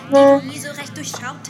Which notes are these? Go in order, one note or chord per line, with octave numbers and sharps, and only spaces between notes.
C#4